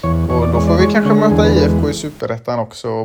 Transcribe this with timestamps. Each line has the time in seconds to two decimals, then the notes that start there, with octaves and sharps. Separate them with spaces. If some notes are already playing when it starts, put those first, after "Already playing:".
0.03 E2 C#5
0.30 E2 C#5
0.42 D5
0.54 G#3 C#5
0.67 D5
0.80 G#3 C#5
1.05 D3 C#5
1.18 A4
1.31 E2 G#4
1.44 B4
1.56 G#3 B4